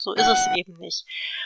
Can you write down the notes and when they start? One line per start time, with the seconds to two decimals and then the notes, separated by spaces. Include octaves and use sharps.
0.18 F#5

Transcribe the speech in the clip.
So ist es eben nicht